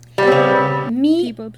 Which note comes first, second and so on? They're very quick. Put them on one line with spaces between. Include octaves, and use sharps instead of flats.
G3 B3 C4 C#3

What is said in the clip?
Mi